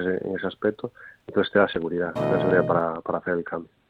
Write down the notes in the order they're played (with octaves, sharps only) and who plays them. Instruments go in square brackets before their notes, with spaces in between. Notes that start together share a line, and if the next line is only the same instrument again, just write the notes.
[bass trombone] D2 [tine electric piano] B2 D3 E3 [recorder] D#5